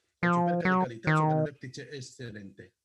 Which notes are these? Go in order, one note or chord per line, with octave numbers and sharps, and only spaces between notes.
F3
F#3
D#3